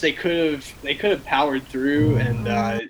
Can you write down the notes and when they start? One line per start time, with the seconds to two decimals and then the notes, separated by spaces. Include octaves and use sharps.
1.95 A1 B2
2.40 G#3